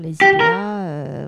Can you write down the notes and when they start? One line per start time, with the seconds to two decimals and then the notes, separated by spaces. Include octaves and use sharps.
0.21 G4
0.40 A#4